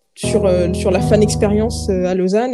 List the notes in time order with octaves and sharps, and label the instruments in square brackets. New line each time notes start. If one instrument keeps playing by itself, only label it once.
[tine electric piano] E2 B2 G#3
G#1 D#2 B3